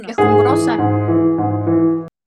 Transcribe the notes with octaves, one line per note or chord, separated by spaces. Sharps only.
G#2 G#4
E3
G#2
E3
G#2
E3